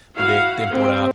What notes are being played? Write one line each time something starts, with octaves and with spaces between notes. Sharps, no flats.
E4 F#4 F5 F#5
C4 G4